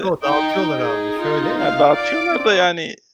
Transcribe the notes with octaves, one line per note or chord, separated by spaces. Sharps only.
D#4 G5
D#4 G#4
D#4 F4
F5
D5 D6
C4